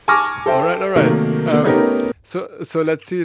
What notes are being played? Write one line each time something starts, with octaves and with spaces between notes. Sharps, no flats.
G#5 A5 C#6 D6 F6 A#6
A4 C5 E5 G5
C3 D#3 F#3 A3 A#3 A#4
A3 B3 C#4 D#4 G4 A#4